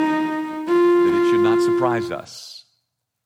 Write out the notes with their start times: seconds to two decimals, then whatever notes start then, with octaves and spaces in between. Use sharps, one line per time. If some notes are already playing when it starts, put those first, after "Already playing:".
Already playing: D#4
0.67 F4
1.13 F4